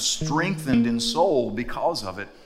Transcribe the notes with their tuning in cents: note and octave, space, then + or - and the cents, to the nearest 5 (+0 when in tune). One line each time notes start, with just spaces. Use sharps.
D#3 +10
A#3 +5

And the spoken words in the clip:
strengthened in soul because of it.